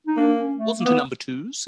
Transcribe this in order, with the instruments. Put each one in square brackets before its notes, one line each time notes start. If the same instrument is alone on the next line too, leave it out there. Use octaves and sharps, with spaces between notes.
[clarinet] D#4
[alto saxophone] A#3 [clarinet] D4
[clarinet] C#4
A3
A#3
[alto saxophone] B3